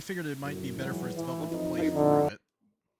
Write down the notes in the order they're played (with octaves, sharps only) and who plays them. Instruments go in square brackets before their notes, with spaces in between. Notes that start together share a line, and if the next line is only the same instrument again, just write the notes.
[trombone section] F#2 A2
G#2 E3 F#3
E3
F2 D#4
[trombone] D3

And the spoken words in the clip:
figured it might be better for his development to play, play through it.